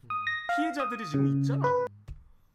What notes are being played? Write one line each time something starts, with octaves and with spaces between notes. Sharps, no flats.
D#6
A#6
F5
D#6
C#3
B4